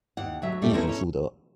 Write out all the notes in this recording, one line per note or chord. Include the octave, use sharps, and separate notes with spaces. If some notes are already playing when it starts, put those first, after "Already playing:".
D#2 F#5
D2 F#3 E5
D#2 G3 A3 C#4
B3 C#4 E4 A4 A#4 C5
C#4 C#5